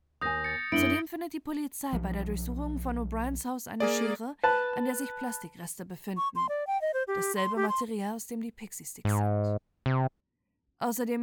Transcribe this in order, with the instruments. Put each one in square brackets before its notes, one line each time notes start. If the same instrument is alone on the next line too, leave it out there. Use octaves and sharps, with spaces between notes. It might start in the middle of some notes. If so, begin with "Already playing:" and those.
[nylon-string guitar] D#2 G#5 [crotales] D#6 G6 A#6
[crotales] A6 C#7
[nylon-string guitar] F#2 D4 E4 [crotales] D7 F#7 G7
[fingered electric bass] B1 F3
[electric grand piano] A#3 G#4 D5
[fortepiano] B4 A5
[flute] C#6
C6
D5
G5
D#5
C5
G4
C6
G4
C6
[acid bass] G#2
C3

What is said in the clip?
Zudem findet die Polizei bei der Durchsuchung von O'Briens Haus eine Schere, an der sich Plastikreste befinden. Dasselbe Material, aus dem die Pixie Sticks sind. Außerdem